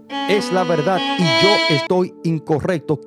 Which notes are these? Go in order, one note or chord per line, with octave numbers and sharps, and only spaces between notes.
C#4
B3
C#4
E4